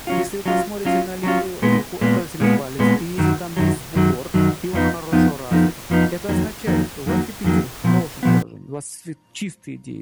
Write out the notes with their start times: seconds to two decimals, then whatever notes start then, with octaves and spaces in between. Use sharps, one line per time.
0.07 F#3 C#4 F4
0.46 F#3 C#4 F4
0.85 F#3 C#4 F4
1.23 F#3 C#4 F4
1.62 A#2 G#3 B3
2.01 A#2 G#3 B3
2.40 A#2 G#3 B3
2.79 A#2 G#3 B3
3.18 F#2 D#3 F#3
3.57 F#2 D#3 F#3
3.95 F#2 D#3 F#3
4.34 F#2 D#3 F#3
4.73 F2 F3 B3 D#4
5.12 F2 F3 B3 D#4
5.51 F2 F3 B3 D#4
5.90 F2 F3 B3 D#4
6.29 F2 D#3 F#3 A#3
6.67 F2 D#3 F#3 A#3
7.06 F2 D#3 F#3 A#3
7.44 F2 D#3 F#3 A#3
7.84 A#2 F3 B3
8.23 A#2 F3 B3